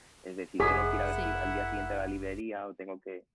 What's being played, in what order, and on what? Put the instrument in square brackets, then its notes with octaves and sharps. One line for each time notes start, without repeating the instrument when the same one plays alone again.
[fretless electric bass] F1 [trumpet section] E4 A#4 F#5 [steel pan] G#4 [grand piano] D6 B6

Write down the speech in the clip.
Es decir, tengo que ir al, al día siguiente a la librería o tengo que...